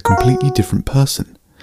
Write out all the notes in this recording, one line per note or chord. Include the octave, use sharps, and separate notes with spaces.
A#4
F5
F#4